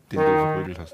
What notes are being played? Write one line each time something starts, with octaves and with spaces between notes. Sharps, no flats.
D#3